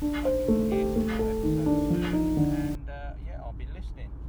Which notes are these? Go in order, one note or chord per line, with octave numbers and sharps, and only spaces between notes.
D4
C5
A3
G4
A3
A4
D#3
D4
F3
D#4
D3